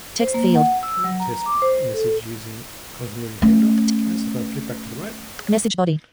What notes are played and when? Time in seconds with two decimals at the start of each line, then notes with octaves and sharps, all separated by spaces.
0.21 C5
0.34 A#3
0.55 F#5
0.83 E6
1.04 F#3
1.20 A#5
1.46 D6
1.62 C5
1.94 A4
3.42 A3 C#4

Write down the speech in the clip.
Text field. Okay, test message using continuity and handoff. Okay, so if I flip back to the right. Message body.